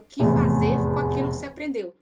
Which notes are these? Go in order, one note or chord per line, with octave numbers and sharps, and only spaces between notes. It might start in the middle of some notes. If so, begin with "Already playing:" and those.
F1 E2 A2